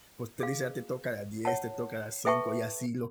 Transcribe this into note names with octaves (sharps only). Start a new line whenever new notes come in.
G#4 F5
C#5 F#5 A5
A4 B4 E5 G5 A5 C#6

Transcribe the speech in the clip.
pues te dice, ya te toca a 10, te toca a 5 y así lo